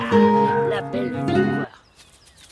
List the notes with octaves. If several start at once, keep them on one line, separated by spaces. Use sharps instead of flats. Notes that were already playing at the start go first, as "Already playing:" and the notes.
Already playing: A#2
G#3 A#4
C#3
C#3
C#3
B3
C#3
F4
G#3 F#4